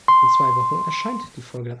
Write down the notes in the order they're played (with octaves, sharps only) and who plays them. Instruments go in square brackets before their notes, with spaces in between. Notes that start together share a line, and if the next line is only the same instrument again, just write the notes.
[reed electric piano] C6